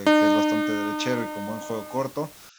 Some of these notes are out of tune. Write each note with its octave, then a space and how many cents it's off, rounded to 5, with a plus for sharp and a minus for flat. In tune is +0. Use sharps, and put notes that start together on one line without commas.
D#4 -40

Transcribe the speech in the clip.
es bastante derechero y con buen juego corto.